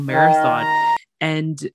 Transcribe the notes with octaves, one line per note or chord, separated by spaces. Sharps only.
D#3
A#5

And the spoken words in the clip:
marathon. And